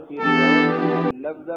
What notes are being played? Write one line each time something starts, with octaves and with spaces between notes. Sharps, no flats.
E3 B3 D4 G4 A4